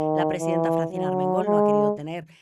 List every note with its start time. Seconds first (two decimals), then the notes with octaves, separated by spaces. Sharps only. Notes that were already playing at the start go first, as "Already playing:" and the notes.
Already playing: D#3
0.39 E3
0.92 F#3
1.45 G#3